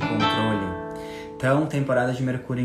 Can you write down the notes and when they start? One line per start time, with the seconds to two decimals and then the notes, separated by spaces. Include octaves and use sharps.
0.01 E3 D4
0.20 A3 A4 E5 G5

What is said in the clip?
controle. Então, temporada de Mercúrio